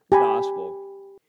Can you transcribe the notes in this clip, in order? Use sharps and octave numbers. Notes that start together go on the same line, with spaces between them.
G4 G#5 B5